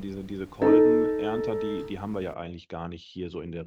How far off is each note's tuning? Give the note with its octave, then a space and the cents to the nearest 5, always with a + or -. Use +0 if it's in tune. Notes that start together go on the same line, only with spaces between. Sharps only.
D#4 +0 A4 +0